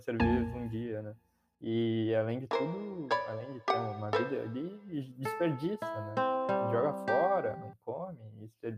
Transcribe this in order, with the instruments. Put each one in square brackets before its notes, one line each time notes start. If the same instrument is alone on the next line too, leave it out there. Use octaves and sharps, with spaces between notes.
[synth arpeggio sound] B1 F2 A#3 G#5 A5
[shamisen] E3 A#4 C5
C#5 D5 B5
G4 F#5
A4 B4 C5
[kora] A4
E4
C4
G3
G4